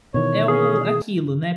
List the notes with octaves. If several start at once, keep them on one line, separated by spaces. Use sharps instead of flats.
B2 D#3 E3 C#5
C#4 G#4